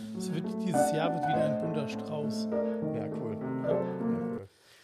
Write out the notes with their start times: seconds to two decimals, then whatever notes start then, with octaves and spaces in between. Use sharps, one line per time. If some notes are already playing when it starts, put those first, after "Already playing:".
Already playing: A2
0.15 F#3
0.44 A3
0.74 D4 D5 F#5
1.04 D4
1.23 F#5
1.33 A2 C5 D#5
1.62 A3
1.92 A2
2.23 A3
2.52 A3 A#4 D5
2.82 D#3
3.11 A3
3.41 C3
3.64 D5
3.70 F#3 A4 C5
4.00 A#3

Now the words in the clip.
es wird, dieses Jahr wird wieder ein bunter Strauß. Ja, cool. Ja, ja, ja. cool.